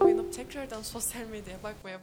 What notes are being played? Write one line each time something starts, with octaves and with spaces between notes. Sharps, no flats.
F4 G4